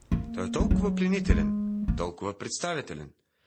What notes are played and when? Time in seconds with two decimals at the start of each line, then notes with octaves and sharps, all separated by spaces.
0.12 A#3
0.60 G#3
0.71 F#3
1.30 G#3
1.88 A#3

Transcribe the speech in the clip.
Той е толкова пленителен, толкова представителен.